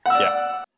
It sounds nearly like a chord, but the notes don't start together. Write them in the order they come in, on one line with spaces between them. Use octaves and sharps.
F#5 E6 D5